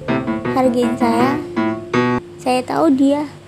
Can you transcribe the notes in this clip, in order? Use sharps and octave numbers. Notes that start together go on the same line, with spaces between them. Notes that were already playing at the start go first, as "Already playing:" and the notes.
A2 C3
A2
B2
A2
A2
A2
A2
B2
A2
B2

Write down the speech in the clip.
hargain saya saya tahu dia